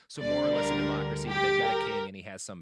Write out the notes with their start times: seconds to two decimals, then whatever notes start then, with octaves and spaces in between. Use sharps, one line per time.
0.18 D2 D3 G3 D5
0.55 A#4
1.27 G4
1.64 A#4